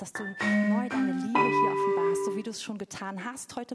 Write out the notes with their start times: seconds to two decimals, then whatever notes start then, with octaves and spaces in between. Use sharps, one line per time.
0.15 A6
0.41 G#3 A#6 C#7
0.91 C4 G6
1.35 D3 G4 B5 D#7